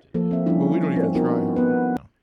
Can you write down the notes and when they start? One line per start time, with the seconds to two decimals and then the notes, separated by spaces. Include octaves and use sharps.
0.14 F3 A#3 A4
0.31 C4 E5
0.46 F3 G3 C#4 D4 E4 F4
0.96 C4
1.15 B3 D#4 F4 F#4 A#4
1.56 B3 B4